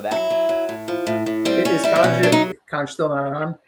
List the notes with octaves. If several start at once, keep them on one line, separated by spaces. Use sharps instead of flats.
F#3 E4
F#3
F#3
A2
F3
A2
A2
G3 C4
G3 C#4
G3 E4
C4
B2 C#4
F#3 D4
D#4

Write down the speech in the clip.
them. Is Conj Conj still not on?